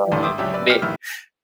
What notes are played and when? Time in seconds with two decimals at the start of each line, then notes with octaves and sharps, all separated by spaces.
0.12 A1 D#2 D3 A4 C6
0.23 E5 G5 C6 D6 D#6
0.38 C#2 F#3 D4 G4 E5
0.53 B4 D5 E6
0.69 G4 G#5 F6
0.82 A1 D#3 E3 E5 F6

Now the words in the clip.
Mais